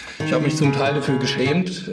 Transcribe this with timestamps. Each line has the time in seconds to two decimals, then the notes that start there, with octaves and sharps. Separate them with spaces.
0.20 D#3
0.64 C#3
0.86 C#3
1.07 C#3
1.45 C#3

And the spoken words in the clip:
ich habe mich zum Teil dafür geschämt.